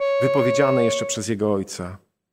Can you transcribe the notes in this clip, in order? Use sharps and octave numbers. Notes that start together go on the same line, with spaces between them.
C#5